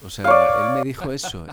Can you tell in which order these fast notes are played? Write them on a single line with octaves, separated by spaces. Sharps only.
F5 C#5 D5